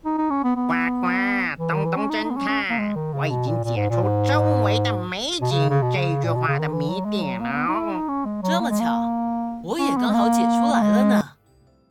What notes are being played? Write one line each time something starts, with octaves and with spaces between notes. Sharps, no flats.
D#4
D#4
C#4
B3
B3
E3
D#3
E3
C#4
D#4
D#4
B3
C#4
C#4
A#3
G#3
D#3
C#3
B2
A#2
A#2
G#2
A#2
G#2
B2
C#3
C#3
B2
C#3
A#2
B2
C#3
D#3
E3
F#3
G#3
F#3
A#3
A#3
B3
D#4
E4
D#4
C#4
G#3
F#3
A#3
G#3
A#3
C#4
B3
G#3
A#3
A#3
G#3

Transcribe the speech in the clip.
呱呱，东东侦探，我已经解出周围的美景这句话的谜点了。这么巧，我也刚好解出来了呢。